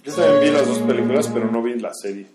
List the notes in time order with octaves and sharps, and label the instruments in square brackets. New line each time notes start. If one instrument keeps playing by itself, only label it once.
[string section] A#2 G#3 C#5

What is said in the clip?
Yo también vi las dos películas, pero no vi la serie.